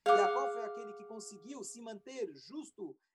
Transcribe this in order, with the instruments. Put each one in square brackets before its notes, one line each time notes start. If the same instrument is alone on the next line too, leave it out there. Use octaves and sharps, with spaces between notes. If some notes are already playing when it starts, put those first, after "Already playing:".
[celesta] G#4 D6 [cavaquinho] F5 F#5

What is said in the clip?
Yaakov foi aquele que conseguiu se manter justo